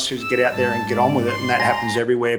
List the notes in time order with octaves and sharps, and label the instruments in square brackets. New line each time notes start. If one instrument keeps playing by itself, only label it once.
[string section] E6
[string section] G#2 [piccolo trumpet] A5
[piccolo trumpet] D5
C6
[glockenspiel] G#5 A#6 [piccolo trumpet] A#5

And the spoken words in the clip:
Just get out there and get on with it, and that happens everywhere.